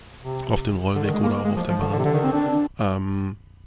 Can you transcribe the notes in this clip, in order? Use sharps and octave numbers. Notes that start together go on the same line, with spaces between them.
C3
D3
D#3
G#3
A#3
G#3
F3
F3
D3
D3
C3
D3
D#3
C4
D4